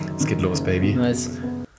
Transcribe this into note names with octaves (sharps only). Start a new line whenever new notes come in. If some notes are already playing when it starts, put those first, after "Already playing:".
Already playing: F#1 F#2 D#3
D#3
F#1
B2
B2
B3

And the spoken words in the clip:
Es geht los, Baby. Nice.